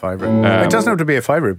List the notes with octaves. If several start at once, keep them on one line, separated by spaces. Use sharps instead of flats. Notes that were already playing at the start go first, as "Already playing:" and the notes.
A2 F#3 C#4 E4